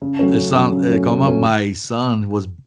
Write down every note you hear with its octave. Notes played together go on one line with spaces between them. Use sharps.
C#3
F#3 A3 C#4
C#3
F#3 A3 C#4
C#3
F#3 A3 C#4
C#3
F#3 A3 C#4